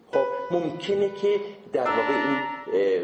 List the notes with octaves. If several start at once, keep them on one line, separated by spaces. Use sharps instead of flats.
B4
D4 A#5 E6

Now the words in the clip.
خب ممکنه که در واقع این